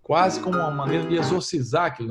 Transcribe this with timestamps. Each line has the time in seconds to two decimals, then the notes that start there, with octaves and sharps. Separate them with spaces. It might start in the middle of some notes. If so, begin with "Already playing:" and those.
0.18 A2 D#4 F#4
0.52 C#3 D#6 F6
0.85 C3 E3 G#4
1.19 C2 G#2 C3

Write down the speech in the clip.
Quase como uma maneira de exorcizar aquilo.